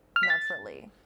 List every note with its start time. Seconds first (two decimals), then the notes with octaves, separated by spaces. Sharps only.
0.16 F6
0.23 B6
0.30 A6